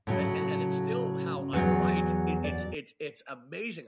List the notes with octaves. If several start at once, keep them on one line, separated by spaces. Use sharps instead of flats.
A2 C#3 F#3
E2 F#3
D5